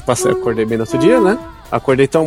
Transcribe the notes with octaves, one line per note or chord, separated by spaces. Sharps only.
F#4
E4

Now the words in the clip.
passei, acordei bem no outro dia, né? Acordei tão